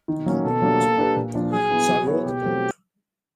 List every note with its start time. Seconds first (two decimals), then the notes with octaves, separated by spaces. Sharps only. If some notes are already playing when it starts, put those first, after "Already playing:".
0.08 D#3
0.26 F#3 A#3 C#4
0.45 B2 A4
0.62 F#3 A#3 D4 G4
0.81 A#3
0.98 D4 G4 B4
1.16 A#2
1.34 F3 A#3 D4 F4
1.53 F#3 G#4
1.71 B3 E4
1.88 F#3
2.06 B3 E4 G#4 C#5
2.25 B2 G4
2.44 F#3 A3 C4